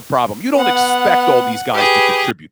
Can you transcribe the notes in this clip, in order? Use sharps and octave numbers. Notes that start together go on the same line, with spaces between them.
B3 F#5
G4 G#4 B4